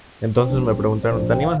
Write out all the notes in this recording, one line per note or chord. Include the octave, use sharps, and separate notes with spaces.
C4
A#1 A#2 G3 D4
C4
D5
A#1 A#2 F3 C5
G5
F5